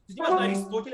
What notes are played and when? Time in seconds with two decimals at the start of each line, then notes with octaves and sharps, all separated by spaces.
0.20 E4
0.30 F#4
0.40 G3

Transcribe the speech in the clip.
есть неважно, Аристотель